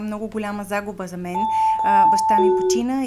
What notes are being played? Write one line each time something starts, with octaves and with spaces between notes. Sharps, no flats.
A5
A5
F#4